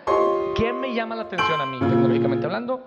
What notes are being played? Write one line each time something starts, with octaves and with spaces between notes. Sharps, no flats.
F4 G4 C#5 D#5 C6 C#6
C6 E6 G6 D7 F#7
A#2 C#3 F4